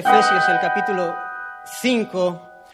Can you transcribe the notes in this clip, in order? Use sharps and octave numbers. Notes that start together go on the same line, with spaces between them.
B4 D#5 F#5 G5